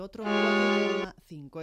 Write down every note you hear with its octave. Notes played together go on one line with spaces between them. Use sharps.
G#3 F4 G4 C#5